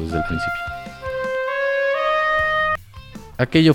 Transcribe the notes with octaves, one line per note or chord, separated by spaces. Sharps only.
F5
C5
C#5
D#5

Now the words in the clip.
desde el principio. Aquello